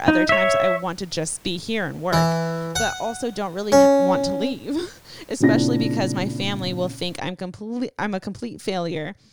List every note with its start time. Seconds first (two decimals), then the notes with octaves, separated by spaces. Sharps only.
0.08 D#4
0.29 C#5 E5
2.13 E3
2.75 F#5
3.72 C#4
5.40 A#2 C#3 C4 D4 E4 A#6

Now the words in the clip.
Other times I want to just be here and work, but also don't really want to leave, especially because my family will think I'm complete I'm a complete failure